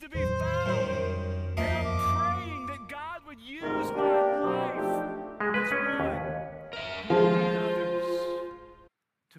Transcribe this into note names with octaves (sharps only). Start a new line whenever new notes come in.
E2 A2 D#3 F#3 C5
F#2 D#3 G3
F2
D#2 F3 A#3 D#5 E5
F#2 D6
A1 D2 G#2 C3 D#3 A#4
A#3 D4 G4
B2 F#3 C4
F3 A3 D4 D#4 G4 A4
G#3
B4
C#4
D#2
A#4 E5
F3 G#3 F4 C5